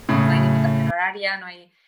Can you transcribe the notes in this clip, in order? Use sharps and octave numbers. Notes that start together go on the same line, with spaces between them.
A2 C#3